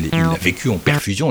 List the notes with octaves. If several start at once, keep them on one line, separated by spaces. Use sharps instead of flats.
E3
D3